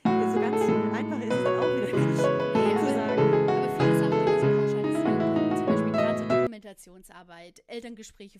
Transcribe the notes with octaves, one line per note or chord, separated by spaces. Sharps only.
A2 F#3 F#4
G#4
A4
G#4
A2 G#3 A4
B2 F#3 B4
C#5
B4
C#3 E3 G#3
B4
C#5
B4
A2 G#3 A4
G#4
F#4
C#4
B4
C#3 E3 G#3 A4
G#4
F#4
C#3 E3 G#3 G#4
A4
G#4
C#3 G#3
D#4
E4
A2 E3 G#3 F#4
E4
D#4
F#4
A2 E3 G#3 C#5
E5
D#5
B2 E5